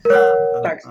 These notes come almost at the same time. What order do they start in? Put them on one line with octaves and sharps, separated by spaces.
A#4 C#5 F#5